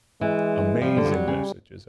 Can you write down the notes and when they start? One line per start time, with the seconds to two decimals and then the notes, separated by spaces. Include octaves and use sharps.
0.21 E3 G#3
0.81 F3 G3
0.97 D3
1.05 F3
1.11 F#3
1.28 C#3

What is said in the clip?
amazing messages.